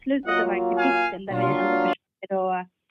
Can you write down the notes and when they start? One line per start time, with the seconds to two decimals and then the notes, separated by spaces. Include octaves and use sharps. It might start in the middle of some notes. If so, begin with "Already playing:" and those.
0.24 F#3 A#3 F4 D#5 F#5
0.76 F5 G#5
1.29 F#3 A#3 D4 F4